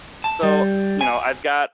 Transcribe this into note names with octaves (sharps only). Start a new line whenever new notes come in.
A5
G3
G#5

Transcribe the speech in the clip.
so you know, I've got